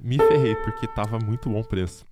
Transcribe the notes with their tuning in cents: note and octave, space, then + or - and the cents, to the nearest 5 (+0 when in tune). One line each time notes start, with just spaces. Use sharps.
A4 +20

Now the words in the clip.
Me ferrei, porque tava muito bom preço.